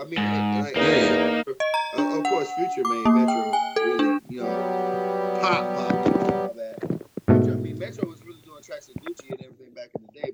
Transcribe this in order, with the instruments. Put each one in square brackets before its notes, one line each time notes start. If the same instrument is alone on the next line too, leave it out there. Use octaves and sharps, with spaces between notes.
[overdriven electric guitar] G#2
[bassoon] E2 [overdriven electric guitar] A#3 [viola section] D#4
[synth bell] D#5
A#5
D4
F#5
D6
A#3
G5
G#5
A4
D4
[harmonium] F#3 G3 B3 G4
[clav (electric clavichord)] G#2 B2 A3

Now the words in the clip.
I mean, eh, like I Yeah. uh, of course, Future made Metro really, you know, pop pop. My bad. Future. I mean, Metro was really doing tracks with Gucci and everything back in the day,